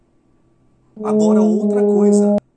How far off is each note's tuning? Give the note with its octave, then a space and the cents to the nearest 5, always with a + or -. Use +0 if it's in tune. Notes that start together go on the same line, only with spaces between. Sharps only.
G#3 +45
G#3 -20